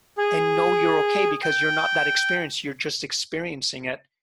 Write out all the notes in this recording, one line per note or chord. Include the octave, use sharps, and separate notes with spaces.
G#4
G5